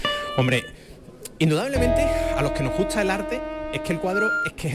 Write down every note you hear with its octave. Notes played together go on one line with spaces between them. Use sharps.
D5
E1 D#4 E4 G#4 D#5
F6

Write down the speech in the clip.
Hombre, indudablemente a los que nos gusta el arte es que el cuadro es que es